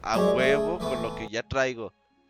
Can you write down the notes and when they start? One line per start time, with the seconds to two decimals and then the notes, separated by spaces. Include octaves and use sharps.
0.14 F#2 G3 G#3 C5 C#5
0.39 A3 G#4
0.80 E3 A3 B3